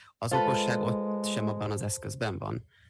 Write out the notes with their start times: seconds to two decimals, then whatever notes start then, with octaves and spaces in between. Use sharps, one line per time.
0.31 G#3 F4 A4 B4 C5